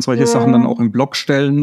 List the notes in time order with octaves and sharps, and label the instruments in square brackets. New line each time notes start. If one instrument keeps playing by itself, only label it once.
[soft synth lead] A#3